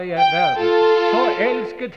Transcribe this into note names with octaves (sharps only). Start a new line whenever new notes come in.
G5
F4 A4